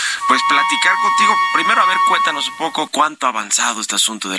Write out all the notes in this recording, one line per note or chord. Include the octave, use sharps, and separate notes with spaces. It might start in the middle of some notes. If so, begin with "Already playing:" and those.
A#5 C#6